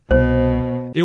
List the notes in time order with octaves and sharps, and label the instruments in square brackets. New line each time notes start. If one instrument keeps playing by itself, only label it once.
[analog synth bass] C2 [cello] B2 [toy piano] C5